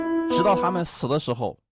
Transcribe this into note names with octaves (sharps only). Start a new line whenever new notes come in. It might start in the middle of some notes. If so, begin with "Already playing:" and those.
Already playing: E4
B3